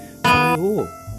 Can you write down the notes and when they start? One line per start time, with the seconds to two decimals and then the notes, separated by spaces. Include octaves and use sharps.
0.24 B3